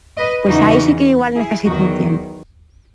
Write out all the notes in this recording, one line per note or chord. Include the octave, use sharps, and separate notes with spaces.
B4 D#5
E2 C#3 E3 D#4 F#4
E4 G#4
E2 D#3 F#3 D#4 F#4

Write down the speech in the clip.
Pues ahí sí que igual necesito un tiempo.